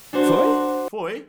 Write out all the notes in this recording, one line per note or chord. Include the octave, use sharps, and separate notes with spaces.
D4 F#4 C5